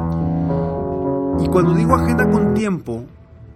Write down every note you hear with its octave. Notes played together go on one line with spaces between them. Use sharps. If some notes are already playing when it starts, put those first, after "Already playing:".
Already playing: E2
F#1
C#3
F#3
C#3
E2
E3
E2
G#3
B2